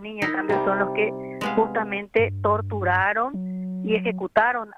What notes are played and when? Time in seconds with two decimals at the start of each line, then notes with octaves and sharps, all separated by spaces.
0.22 D#4 E4 A#4
0.49 C3 G3
1.41 G#3 B3 F5
2.19 G2
3.34 F#3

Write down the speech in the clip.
niñas. En cambio son los que justamente torturaron y ejecutaron